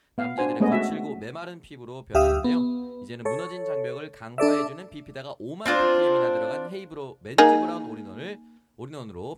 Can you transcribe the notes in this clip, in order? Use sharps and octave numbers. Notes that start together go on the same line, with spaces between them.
B3 F5
D4 F#4 C5 G#5
G#3 A3 B3 C#4 G#4 D#5
F#4 E5
D2 G4 E5 F5 D#6
B3
A4 C#5
D4 A4 D5 E5
C4 D4 F4 C5
A#3 D#4 G#4